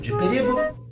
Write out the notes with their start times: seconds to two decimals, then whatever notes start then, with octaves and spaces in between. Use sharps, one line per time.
0.09 G#4
0.41 B4
0.56 D#5